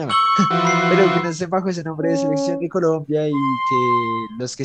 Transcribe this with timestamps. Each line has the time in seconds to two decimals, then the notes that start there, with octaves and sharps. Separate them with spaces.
0.10 C#6 E6 F#7 G7
0.50 E3 F3 F#4
0.65 B5 C7
2.01 C#4
3.34 C6